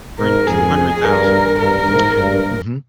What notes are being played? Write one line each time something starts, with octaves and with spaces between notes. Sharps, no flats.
G#2 A#4
F2 G#4
G2 A#4
G2 A#4
G#2
G2